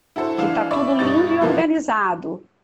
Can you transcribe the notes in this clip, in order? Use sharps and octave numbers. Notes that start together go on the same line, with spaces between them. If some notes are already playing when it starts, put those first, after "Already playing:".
E4 F#4 A4 C5
E3 D4 F5 E7
D5 E5 B5 C#6
G2 B2 D#4 G4 C#6 A6
E3 F3 A#3 B3 E4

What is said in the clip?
que está tudo lindo e organizado